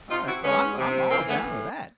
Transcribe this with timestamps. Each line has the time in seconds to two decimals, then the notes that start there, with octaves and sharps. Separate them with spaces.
0.09 C3 D#4 F4
0.27 E4 F#4
0.43 G#3 B3 C#4
0.78 C3
1.10 E3 A#3 C4
1.28 A3 B3
1.44 A2